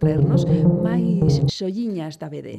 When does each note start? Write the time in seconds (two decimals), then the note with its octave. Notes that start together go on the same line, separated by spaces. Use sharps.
0.03 D#3
0.18 C#3
0.34 F3
0.50 D#3
0.65 F3
1.22 D#3
1.28 C#3